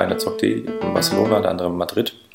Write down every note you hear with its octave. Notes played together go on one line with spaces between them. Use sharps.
A3
A3
G3
E3
G3
A3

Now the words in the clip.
eine zockt die in Barcelona, der andere Madrid.